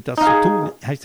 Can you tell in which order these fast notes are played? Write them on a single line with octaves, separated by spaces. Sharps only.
D#4 F5 G#4